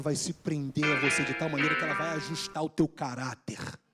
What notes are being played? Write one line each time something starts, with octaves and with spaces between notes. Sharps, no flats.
G3 D4 F4 A4 C5 G5
E4 F4 A#4 C5 G#5
B3 C4 G4 A#4 C5 C#5
G3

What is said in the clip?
vai se prender a você de tal maneira que ela vai ajustar o teu caráter.